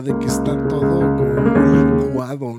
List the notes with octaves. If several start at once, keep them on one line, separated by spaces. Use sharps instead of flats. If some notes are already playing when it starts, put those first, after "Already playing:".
C#2 A#3
C#2
C#3
C#3
C#2
C#2
C#3
C#3 G#3
A#3
D#2 G#3 C#4
D#2
C#3